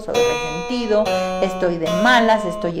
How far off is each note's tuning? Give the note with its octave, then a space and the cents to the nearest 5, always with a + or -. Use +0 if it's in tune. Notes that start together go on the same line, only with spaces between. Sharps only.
B3 -40
F#3 +0
G#3 +25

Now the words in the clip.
soy resentido, estoy de malas, estoy